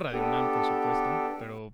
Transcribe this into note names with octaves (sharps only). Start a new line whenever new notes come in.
B3 D4 G4 A4